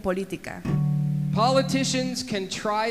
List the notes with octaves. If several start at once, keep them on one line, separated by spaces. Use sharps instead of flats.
D3 F#3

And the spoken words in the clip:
política. Politicians can try